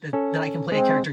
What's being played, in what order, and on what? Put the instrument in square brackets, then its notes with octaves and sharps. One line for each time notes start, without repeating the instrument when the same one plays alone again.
[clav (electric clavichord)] C#4 A4
[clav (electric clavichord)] G#3 [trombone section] C4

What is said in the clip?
that, that i can play a character